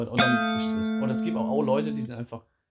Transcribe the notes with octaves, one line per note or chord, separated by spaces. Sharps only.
A3 F5 D#6 G6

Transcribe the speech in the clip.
und, und dann gestresst. und es gibt auch, auch Leute, die sind einfach